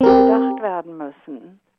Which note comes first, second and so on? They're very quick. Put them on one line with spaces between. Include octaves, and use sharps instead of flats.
C4 A#4 G4